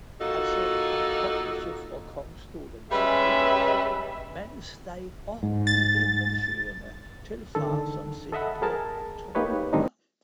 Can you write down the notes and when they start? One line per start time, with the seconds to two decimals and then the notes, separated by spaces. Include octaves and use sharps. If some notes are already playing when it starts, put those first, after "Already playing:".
0.21 A#3 D#4 F4 F#4 A4
2.91 G3 G#3 C#4 B4 E5
5.43 G#2
5.67 A6
7.55 D3 D#3 A4
8.32 A4 D#5 E5 F#5 B5
8.62 G#4 A#4 A5
9.35 A#3 D#4 G4 B4 C#5
9.73 A2 D#3 G3 C4 D4 D#4